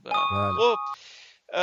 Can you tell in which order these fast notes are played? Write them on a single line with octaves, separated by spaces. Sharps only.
G#5 D#6 C#6